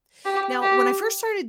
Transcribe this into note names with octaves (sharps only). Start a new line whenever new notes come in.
G4
G4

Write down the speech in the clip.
Now, when I first started